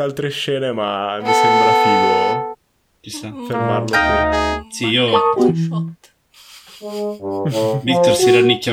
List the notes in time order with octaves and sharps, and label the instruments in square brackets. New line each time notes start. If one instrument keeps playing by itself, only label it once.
[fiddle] B3 A4
[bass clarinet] A#2 [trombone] A#3
[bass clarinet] D2 [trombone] D#4 [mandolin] D#5 F5 G6 [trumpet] G5
[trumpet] G#4
[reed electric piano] A#4 A5 C#6 D#6
B3 F#4 G4
E3
[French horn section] G#3
G2
A2
F3
F#4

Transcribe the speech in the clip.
altre scene, ma mi sembra figo Ci sta. Mm. fermarlo qui. Sì, Ma io- non è un one shot. Victor si rannicchia